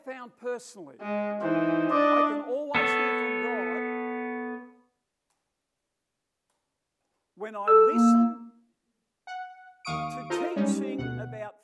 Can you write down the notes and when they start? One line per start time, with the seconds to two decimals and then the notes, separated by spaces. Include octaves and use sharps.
1.01 G#3
1.41 E3 D#4 C5
1.90 D4 D5 D#5
2.75 B3 A4 C#5
7.68 A4 E6
7.91 A#3
9.27 F#5
9.85 D#2 F5 C#6 D#6 D7
10.30 F4 A4 A#4 C5 D#5
10.56 G3 G#3 C#4 D#4
10.98 D2 B2 F#5